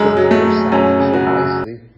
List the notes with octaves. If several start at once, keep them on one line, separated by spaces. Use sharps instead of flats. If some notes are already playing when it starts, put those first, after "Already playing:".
Already playing: F#2 G#3
F#3
A3
F#3
F#2 C#4
C#3
F#4
F#2